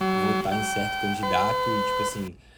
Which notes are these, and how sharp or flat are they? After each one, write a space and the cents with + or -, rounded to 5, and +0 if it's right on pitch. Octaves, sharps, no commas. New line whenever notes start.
F#3 +35
G5 -30
B4 +45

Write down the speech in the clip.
votar em certo candidato e, tipo assim,